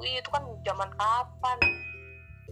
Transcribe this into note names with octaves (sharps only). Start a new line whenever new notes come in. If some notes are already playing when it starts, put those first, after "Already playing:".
D#7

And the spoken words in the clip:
Ih, itu kan zaman kapan?